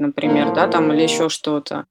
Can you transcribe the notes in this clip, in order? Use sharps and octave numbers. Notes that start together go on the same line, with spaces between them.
A2 F3 A#3
A#3
C3 D#3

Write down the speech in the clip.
например, да, там или еще что-то.